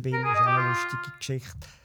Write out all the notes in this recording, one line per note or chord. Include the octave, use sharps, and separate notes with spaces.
A#4
G#4
D#5
G4
F4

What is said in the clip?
bin, das ist auch eine lustige Geschichte,